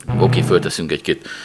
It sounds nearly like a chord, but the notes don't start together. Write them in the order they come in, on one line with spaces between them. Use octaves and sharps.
B2 G#3 D#3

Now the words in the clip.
oké, fölteszünk egy-két